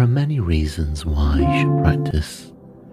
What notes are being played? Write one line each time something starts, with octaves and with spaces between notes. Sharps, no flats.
C4
C#4
F4
D3